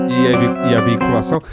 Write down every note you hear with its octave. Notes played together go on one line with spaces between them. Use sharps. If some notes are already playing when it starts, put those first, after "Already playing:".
Already playing: F#3 C4
C5
F#3 C4 D5
E5
D5
F#3 C4 C5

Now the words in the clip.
E a, e a veiculação.